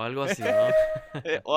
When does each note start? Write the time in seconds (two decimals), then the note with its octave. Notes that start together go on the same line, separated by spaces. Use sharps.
0.41 F5
0.46 D#5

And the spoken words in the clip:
algo así, ¿no? O